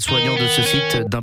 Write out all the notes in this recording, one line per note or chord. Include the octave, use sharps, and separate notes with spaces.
D#3 D#4
B3
C#4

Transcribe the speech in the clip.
soignants de ce site d'un